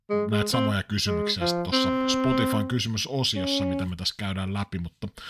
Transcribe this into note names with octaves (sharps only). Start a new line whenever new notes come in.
G#3
G#3
C4
G#3
F3
C4
C#4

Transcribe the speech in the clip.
näitä samoja kysymyksiä tuossa Spotifyn kysymysosiossa, mitä me tässä käydään läpi, mutta